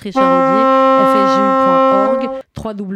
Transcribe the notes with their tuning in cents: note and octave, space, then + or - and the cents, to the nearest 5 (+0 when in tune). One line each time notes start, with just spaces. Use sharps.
C4 +25